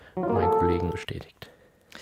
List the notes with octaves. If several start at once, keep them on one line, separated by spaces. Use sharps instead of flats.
F#3
F4
A#3
G#4
A4